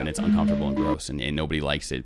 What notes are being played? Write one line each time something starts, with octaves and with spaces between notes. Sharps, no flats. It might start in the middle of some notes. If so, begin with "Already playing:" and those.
Already playing: A#4
G#3
D5
D#4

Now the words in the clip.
and it's uncomfortable and gross, and, and nobody likes it.